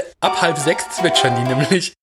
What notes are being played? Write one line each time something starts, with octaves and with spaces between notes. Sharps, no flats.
F#4 A#4 D5 D6
F5 A5 A#5
E4 F#4 B4 F5
G4 C5 D#5 F5
E4 G#4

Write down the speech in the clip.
ab, halb sechs zwitschern die nämlich.